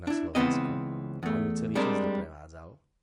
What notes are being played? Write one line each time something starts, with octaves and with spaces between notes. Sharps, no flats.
D4 E4
C#2 D#3 E3 B3 C4 D#5
E2 A3
G3 G#3 C4 D4 A#4